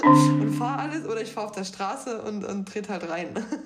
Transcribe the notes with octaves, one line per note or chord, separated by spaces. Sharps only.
D3 C4 D4